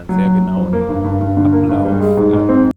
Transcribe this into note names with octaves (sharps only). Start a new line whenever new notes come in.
F#3
F#3
F#3
F2
A#3
G2
G2
G2
D3
A#3
G2
G3
G#3
G#2
G#2
C4